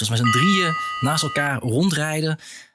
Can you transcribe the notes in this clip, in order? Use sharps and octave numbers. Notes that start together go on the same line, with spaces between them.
D#6 B6 F#7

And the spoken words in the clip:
Als met z'n drieën naast elkaar rondrijden.